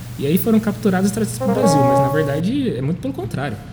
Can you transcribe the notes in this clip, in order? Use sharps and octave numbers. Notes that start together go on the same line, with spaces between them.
C4
A#3
G#3
C#4